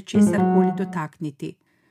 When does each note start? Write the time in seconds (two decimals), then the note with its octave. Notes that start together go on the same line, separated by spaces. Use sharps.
0.15 G#3
0.26 F3
0.38 F#3